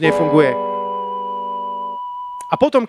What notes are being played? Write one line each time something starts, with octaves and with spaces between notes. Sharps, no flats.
G3 B3 G#4 B5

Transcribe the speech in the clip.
nefunguje. A potom,